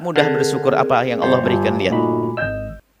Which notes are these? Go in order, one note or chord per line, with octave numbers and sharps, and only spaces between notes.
D3 C4 G#4 A#4 F6 F#6
G1 C5 C6 G6
G2 F4 G#5 D6
A#2 A3 D#4 F#4 D#5 B5
G#1 D#5 E6 G6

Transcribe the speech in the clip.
mudah bersyukur apa yang Allah berikan lihat.